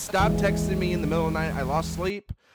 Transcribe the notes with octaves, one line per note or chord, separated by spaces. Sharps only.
G#1 D#2 E3 G#3